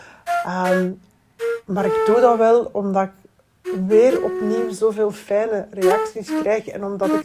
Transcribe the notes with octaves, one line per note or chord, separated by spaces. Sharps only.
F5
C#5
A#4
A4
F#4
F4
F4
F#4
F#4
A4
D#4
D#4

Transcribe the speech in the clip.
Um, maar ik doe dat wel omdat ik weer opnieuw zoveel fijne reacties krijg en omdat ik